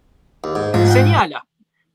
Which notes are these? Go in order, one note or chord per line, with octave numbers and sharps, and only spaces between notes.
D#2
G#2
G#2 F3
F#5 G5